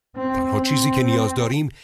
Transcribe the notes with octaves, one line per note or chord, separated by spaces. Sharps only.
C4
C4